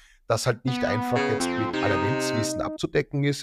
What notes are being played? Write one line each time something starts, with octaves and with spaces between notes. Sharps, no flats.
B3
C#3
F2 C4
C3 D#4